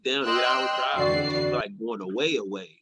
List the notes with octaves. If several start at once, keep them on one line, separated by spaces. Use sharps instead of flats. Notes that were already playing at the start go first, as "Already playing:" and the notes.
D#5 G5 C6 E6 F#6
F2 D3 E3 F#4 D5 C7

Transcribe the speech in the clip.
down, eight hour drive, man. She's like going away, away.